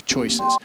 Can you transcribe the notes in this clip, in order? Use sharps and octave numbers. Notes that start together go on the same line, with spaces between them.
C4 G4
A#3
D5 G5 C6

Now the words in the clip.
choices.